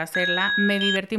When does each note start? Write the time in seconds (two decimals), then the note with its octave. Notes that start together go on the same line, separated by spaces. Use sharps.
0.15 G#6
0.81 G7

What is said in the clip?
hacerla. Me divertí